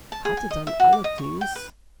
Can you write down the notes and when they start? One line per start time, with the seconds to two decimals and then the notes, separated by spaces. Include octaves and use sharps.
0.12 A5
0.25 G#4
0.37 G#5
0.51 D#5
0.67 E5
0.80 F#4
0.93 D6
1.04 D#5
1.18 C#6
1.41 G5
1.55 B4